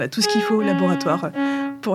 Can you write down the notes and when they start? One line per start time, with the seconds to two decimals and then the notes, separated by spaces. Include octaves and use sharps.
0.22 G#4
0.60 C#4
1.35 C#4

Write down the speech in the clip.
a tout ce qu'il faut au laboratoire pour